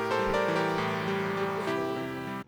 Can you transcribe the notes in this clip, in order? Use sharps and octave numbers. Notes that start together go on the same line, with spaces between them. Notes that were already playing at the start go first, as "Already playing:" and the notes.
Already playing: A2 G4 A#4
A4 C5
G3
A#4 D5
E3
G4 A#4
A2
G3
G3
C3 E4 G4
C3
G3